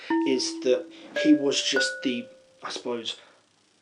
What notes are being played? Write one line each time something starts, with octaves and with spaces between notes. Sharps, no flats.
E4
D5
C5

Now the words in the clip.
is that he was just the, I suppose,